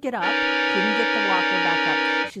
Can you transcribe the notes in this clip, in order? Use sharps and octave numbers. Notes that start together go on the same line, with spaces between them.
C#4 D#4 A#4 B4 C#5 D5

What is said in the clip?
get up, couldn't get the walker back up. She